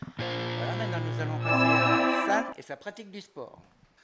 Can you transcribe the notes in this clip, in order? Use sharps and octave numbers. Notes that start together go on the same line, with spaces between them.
A#2 F4 C5
C4 E4 D5 G#5 E6